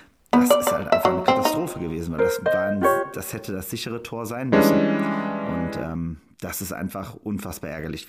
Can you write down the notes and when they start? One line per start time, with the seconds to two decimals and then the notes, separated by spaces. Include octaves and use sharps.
0.33 B3
0.50 D5
0.67 D5
0.92 E5
1.05 F#3
1.28 C4
1.45 D#4
2.18 A#4 C5
2.46 C5 D#5
2.81 F4 G4 C#5
4.52 E3 G3 G#3 C#4 D4